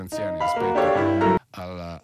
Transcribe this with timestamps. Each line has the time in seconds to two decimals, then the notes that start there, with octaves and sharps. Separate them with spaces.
0.12 D#4
0.40 F5 B5
0.56 A#3 F#4
0.75 D4 G4 A4 C#5 D5 F5
0.95 G2 E4
1.21 F#3 A3 A4 A#4 A#5 F6